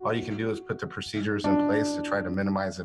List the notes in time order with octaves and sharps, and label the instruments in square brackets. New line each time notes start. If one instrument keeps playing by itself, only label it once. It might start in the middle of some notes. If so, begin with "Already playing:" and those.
Already playing: [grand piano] F#4
D4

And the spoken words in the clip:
All you can do is put the procedures in place to try to minimize the